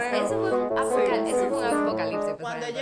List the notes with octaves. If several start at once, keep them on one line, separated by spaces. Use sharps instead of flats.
G#3 B3
A2
G#3 B3
A2
G#3 B3
A2
G#3 B3
A2
G#3 D4
A2
G#3 D4